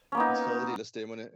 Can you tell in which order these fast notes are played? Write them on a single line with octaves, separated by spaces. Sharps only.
C#4 A#3 B3 D#4